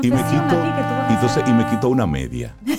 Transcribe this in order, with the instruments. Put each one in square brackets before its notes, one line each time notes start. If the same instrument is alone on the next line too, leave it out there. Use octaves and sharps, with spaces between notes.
[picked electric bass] A#2 E3 [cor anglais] D4 [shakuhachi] G5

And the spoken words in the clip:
Y me quito. Entonces, y me quito una media.